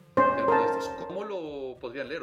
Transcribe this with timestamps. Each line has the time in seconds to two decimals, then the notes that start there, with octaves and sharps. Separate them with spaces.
0.17 C#4 C5
0.48 A#4 A5